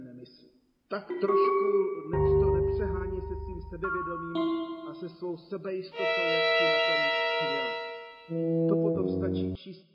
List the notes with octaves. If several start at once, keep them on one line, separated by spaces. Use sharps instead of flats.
F4
G4
G#4
G1 D2 G4 A#5
C#6 F6
E4 C6
A#4 E5
E3
F#2